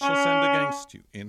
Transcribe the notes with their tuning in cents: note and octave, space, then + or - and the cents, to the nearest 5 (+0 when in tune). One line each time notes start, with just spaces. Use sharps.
C#4 +25